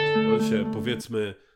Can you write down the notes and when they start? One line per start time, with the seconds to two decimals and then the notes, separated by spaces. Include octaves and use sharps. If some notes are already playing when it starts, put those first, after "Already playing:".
Already playing: D3 A4
0.15 A3
0.39 A3
0.65 A3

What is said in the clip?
on się powiedzmy